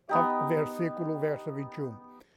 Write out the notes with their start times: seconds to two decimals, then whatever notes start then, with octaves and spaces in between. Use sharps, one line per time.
0.09 B3 D#4 G4